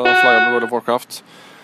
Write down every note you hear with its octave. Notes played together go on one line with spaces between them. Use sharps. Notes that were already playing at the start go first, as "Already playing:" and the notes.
F#4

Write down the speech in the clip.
slager World of Warcraft.